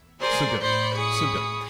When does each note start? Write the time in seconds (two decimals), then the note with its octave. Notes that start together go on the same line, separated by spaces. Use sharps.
0.21 G#4 A#4 C5 D5 G#5
0.61 A2 C5 D5 B5 G6 C#7
0.95 G#4 C#6 D#6